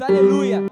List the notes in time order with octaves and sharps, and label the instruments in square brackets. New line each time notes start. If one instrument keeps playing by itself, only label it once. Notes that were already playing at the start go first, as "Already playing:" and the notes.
[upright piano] G3